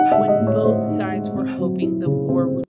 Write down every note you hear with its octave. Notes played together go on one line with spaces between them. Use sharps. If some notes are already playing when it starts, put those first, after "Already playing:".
Already playing: D#4 F#5
E5
G#3
D#5
A2
C#5
A2 C5
D#4
G#3
C4
F#3
E4
C#3
C4